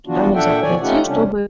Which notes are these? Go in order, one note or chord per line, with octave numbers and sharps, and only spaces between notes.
E3 B3 D4 F4 F#4
A#2 D4 A4 E5 F#5 G5
B2 D#3 F3 C#5 D5 G#5
A3 C#4 D#4 F4 G4 F#5
C3 G3 C#4 D4